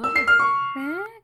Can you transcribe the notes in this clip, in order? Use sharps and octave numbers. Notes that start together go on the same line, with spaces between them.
E6
C7
F6
C#6